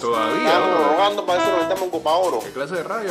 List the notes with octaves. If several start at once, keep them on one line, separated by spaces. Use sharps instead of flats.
D#4
E4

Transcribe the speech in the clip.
todavía, Estábamos bro. rogando para eso nos metamos en Copa Oro ¿Qué clase de radio?